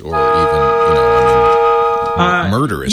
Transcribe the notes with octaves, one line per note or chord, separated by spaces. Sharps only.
A#4 E5 G#5 D#6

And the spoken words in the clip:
or even, you know, I mean, Uh, murderous.